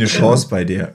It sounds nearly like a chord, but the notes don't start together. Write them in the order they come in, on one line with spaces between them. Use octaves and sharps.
F3 G#3 A2 E3 C#3